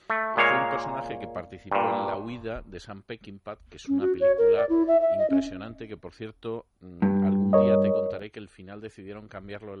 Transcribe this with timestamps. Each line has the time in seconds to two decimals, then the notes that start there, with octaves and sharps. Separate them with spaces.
0.10 A3
0.37 A#2 G#3 A#3 C#5 F5
1.72 G2 A#2
3.88 C#4
4.01 F#4
4.20 C#5
4.38 A#4
4.57 D5
4.69 E4
4.88 E5
5.01 E5
5.18 D#5
5.30 C#4
7.02 G2
7.53 A#4 C#5 D#5